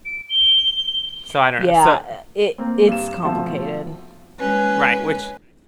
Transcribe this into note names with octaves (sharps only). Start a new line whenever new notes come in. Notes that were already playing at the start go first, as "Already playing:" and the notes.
D7
G7
A#3 C4
G2 E7
G#1 B2 F3 A3 F#4 A5
G#3 C#4 B4